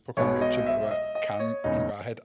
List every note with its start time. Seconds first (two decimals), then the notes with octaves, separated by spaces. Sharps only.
0.17 B1 B2 G#3 B3 C#5
0.41 D#5
0.67 E5
0.91 D#5
1.15 D#5
1.39 C#5
1.64 E1 E2 C#3 G#3 C#4 D#4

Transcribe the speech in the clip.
Programm Mailchimp, aber kann in Wahrheit